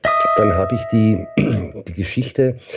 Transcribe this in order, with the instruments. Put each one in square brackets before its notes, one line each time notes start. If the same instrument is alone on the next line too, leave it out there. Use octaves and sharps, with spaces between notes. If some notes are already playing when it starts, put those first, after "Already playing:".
[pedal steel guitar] D#5 E5 D#6